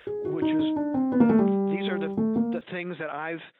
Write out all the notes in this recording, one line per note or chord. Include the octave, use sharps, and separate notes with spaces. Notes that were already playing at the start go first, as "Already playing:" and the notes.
G#4
F#4
D#4
D#4
D4
C4
B3
A#3
A3
G3
A3
A#3